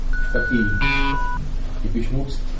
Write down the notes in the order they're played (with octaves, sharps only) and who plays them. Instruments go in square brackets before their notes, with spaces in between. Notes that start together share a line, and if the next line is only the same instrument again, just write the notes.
[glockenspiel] F#6
F#6
F#6
[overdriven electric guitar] C#3 [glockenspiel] B5
[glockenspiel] B5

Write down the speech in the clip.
stabil. Die beschmutzt